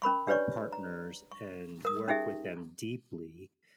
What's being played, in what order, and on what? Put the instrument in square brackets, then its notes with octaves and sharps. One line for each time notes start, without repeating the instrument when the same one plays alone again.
[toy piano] C#4 A#4 B5 C#6
D4 G4 B4 C#5 D5 C#6
A#5
C#6
A#4 D#6
C#4 D#4 G4 G#4 E5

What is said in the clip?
our partners and work with them deeply